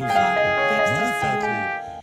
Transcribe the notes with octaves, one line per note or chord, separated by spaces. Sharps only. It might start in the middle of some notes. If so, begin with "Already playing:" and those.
Already playing: G#4 F5
G5
F5
D#5
C#5
D#5
F5
G5
G4 G#5